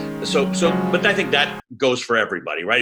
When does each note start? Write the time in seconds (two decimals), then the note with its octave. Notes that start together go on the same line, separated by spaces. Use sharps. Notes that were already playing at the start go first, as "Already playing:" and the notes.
Already playing: D#3 G#3 C#4
0.22 F#3
0.64 C#3 F3 G#3 C#4 F#4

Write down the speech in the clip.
So, so, but I think that goes for everybody, right?